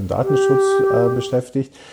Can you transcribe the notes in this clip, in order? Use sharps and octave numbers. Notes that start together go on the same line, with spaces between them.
G4